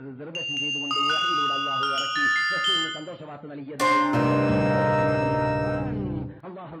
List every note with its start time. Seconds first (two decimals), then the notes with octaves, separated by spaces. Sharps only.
0.35 F7
0.57 F7
0.91 D#6
1.10 F#6
1.83 F6
1.98 F#7
2.16 A6
2.36 C7
2.64 G7
3.80 D4 C5 A#5
4.13 D2 G2 C3 A#3 D#4 E6
4.49 D1 A2 G3